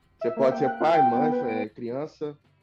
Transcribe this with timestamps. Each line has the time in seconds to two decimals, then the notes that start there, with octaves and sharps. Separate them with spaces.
0.21 E5
0.37 A#3
0.51 G5
0.67 F#6
0.80 F4
0.93 G5
1.15 B3
1.32 B4
1.48 D7